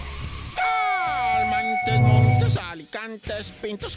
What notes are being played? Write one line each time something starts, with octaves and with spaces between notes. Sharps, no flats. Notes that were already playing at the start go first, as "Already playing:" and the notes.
F#5
G#1 B2